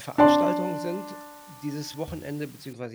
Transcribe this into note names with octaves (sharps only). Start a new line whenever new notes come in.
D4 D5 A5 C6